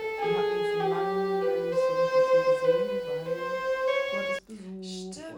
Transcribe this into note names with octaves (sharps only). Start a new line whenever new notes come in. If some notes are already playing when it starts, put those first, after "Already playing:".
Already playing: A4
G#4
G4
B4
C5
B4
C5
C#5